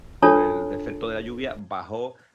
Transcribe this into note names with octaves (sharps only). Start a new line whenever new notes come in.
D4 F4 A4 C#5 A5